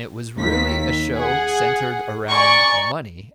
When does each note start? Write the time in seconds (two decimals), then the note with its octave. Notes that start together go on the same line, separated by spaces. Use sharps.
0.40 D#2 B6
1.14 G#4 F#5
2.29 D5 G#5 A#5 C#6